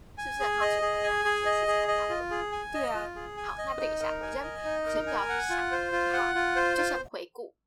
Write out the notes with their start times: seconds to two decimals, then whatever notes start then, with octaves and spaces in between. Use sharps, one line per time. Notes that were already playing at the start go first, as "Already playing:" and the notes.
0.18 G#5
0.40 G#4
0.61 D#5
0.82 G#4
1.04 G#5
1.25 G#4
1.46 D#5
1.67 G#4
1.88 D#5
2.09 F4
2.31 G#4
2.52 G#5
2.74 D#5
2.94 F4
3.16 G#4
3.37 G#5
3.58 D#5
3.79 D#4
4.01 A#4
4.22 G#5
4.43 D#5
4.64 D#4
4.86 A#4
5.07 G#5
5.29 F#5
5.50 F4
5.71 C5
5.92 F4
6.13 F#5
6.35 F4
6.56 C5
6.77 F4